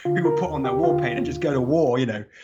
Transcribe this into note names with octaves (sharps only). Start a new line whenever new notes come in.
D3 F4
A#4
D#2
G4
D3 F4
D#2
D#2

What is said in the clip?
who were put on their war paint and just go to war, you know.